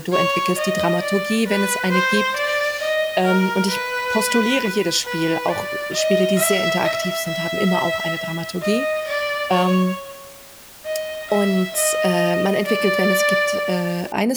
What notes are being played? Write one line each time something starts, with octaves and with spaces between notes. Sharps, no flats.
C#5
D#5
D5
B4
C5
D5
D#5
A#4
B4
B4
D5
D#5
E5
E5
E5
D#5
D5
C#5
D#5
E5
D#5
D5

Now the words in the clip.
du entwickelst die Dramaturgie, wenn es eine gibt. Ähm, und ich postuliere jedes Spiel, auch Spiele, die sehr interaktiv sind, haben immer auch eine Dramaturgie. Ähm, und äh, man entwickelt, wenn es gibt, äh, eine